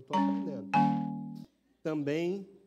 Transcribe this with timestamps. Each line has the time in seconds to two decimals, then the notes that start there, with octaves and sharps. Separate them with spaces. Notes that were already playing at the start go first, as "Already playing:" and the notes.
0.13 G3 C#4 A#5
0.74 D#3 G3 A#3 C#4 G#5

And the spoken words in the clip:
estou aprendendo, também